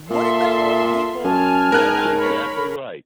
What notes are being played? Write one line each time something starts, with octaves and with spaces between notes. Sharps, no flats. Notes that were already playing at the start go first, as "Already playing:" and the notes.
A#2 A4 E5 C6
F#2 G#5 A5 F6
G#2 A#4 F#6
C#5 B5